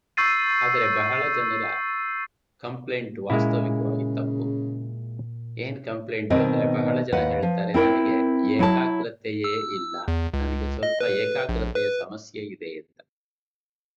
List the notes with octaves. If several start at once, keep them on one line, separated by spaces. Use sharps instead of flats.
C#6 E6 G6 A6 C7 D#7
A#2 C#3 G#3 A#3 E4
B2 D#3 C4 D#5
D#2 B4 F#5
F3
C4 E4 A#4 G5
F#3 E4 C#5 A5
E6
E2
C#2
D#5
B4
A#1
B4